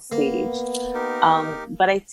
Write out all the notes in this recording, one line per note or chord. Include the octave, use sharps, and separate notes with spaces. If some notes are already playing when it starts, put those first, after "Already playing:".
A#3 B3
D#4 G4 A#4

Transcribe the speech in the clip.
stage. Um, but I